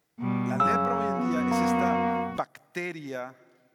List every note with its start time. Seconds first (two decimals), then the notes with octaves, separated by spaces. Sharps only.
0.20 B2 G3
0.60 F#2 C#3 E6
1.17 F#2 B3 F#4
1.52 A#3